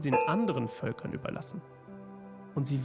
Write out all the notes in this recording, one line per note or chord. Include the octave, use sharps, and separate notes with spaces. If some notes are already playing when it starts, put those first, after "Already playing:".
A#4 B4 A5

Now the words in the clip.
den anderen Völkern überlassen. Und sie